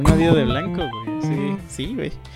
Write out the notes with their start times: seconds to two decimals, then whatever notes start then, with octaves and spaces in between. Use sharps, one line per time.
0.09 G3
0.21 G#5
0.37 A3
0.50 E5
0.66 F3
0.81 G5
0.93 C6
1.07 D#4
1.23 D#3
1.38 G3